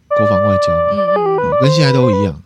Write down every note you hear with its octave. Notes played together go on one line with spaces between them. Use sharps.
D5
D5
D5
G#4
G4
B4
D5
C5
B4
C5
B4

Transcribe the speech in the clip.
国防外交嘛，嗯嗯嗯，哦，跟现在都一样。